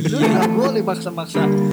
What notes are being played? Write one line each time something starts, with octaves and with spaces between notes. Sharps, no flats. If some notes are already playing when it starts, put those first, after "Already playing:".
E3 A3 C4 F4 A4
D3 G3 A#3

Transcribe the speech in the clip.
Lu udah gak boleh maksa-maksa.